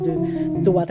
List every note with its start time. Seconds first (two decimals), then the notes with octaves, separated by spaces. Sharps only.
0.01 F#4
0.09 F4
0.16 C#3 F3 E4
0.36 D#4
0.55 C#3 E3 F4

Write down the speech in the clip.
the to what